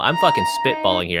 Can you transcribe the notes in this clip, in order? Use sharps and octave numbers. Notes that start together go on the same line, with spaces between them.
A#5
D#4